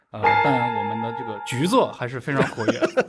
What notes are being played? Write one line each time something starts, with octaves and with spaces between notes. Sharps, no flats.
A#4 G#5 A5 C7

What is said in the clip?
呃，但我们的这个局座还是非常活跃。